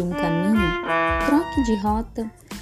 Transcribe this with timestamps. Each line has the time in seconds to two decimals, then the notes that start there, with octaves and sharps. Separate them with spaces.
0.13 D4
0.55 F4
0.86 E3
1.39 A#5